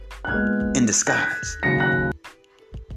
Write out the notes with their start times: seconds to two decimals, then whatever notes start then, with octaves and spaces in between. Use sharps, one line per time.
0.25 F#6
0.29 A#2 G#3 B3 F6 G#6
1.07 F#6 A#6
1.18 G#6 B6
1.63 D#2 C#3 F#3 A#6 C#7
1.80 F#6 A#6